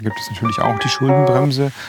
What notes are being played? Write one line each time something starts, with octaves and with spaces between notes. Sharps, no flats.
A#5
D6
G4
G#5
F#3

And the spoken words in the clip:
gibt es natürlich auch die Schuldenbremse.